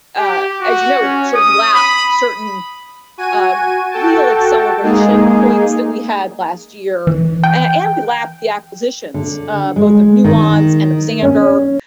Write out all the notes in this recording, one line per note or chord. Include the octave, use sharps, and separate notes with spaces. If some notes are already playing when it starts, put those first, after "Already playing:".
G4
F#4
C#4
D#6
B5
F#4 G#5 D#7
F#4 A4 G5 A5
G#3 A#3 D#4 G#4
E3
G5
D3
G#3
D#3
C#4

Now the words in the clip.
as you know, sort of lap certain real acceleration points that we had last year. And we lapped the acquisitions, uh, both of Nuance and of Xandr.